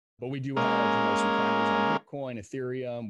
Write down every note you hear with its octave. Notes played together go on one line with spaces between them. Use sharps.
G#3 A#3 C#4 A#4